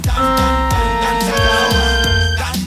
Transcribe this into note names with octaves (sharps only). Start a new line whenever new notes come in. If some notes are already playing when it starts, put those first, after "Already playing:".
C4 A#5 E6
A3 A#3
C#5 G6
F4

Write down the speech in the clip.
dan, dan, dan, dantza gaua Dan,